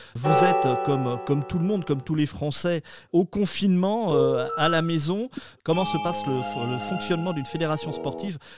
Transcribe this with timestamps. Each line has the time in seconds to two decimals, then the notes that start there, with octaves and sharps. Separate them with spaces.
0.24 F#3 F#4 G4 A4 B4 C#5
4.10 A#4
4.49 E6
5.73 G#2 G#5 D6 E7 G7
6.05 C5
6.37 F5 F6
7.48 A#4
7.82 E2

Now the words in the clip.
Vous êtes comme, tout le monde, comme tous les Français au confinement à la maison. Comment se passe le, fonctionnement d'une fédération sportive